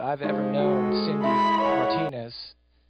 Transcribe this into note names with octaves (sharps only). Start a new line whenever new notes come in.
G#3 D#4 G4 C5 F5
F#4 A4 G5
E4 E5 B5 C6
A#4 C#5 D#5 F#5 G#5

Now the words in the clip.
I've ever known, Cindy Martinez.